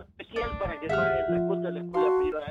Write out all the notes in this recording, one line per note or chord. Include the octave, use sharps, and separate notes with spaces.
D4
G4 G#4 E5 F#5 F6
F3 F4
F#4 F5 A5 C6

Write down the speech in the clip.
especial para que paguen la cuota de la escuela privada.